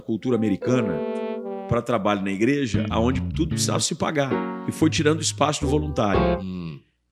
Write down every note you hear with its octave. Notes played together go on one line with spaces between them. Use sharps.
C4
A3 A#3 G4 B4
G3
G#2 G#3 A3
E2
F2
C#2
A2 C#3
F#3 A#3 C#4
G#2
D#2 B3 G4
C2 A2 F3 G#3 A3 G4 C5 C#6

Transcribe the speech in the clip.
cultura americana para trabalho na igreja, aonde tudo precisava se pagar e foi tirando espaço do voluntário. Hum.